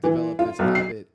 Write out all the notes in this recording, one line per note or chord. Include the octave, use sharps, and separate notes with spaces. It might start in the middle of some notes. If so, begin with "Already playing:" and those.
E3
F4
B1
C7